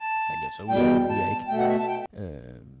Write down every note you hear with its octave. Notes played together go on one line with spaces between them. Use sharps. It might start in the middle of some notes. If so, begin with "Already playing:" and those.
Already playing: A5
E2 B2 G3 G5
A5
B2 A3 G5
F#5
E5
A5
G5